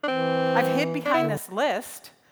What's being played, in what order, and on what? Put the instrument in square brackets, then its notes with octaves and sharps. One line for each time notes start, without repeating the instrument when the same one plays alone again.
[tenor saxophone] D4
[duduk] E3 [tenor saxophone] C4
[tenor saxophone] D4
[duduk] D3 [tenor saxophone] E4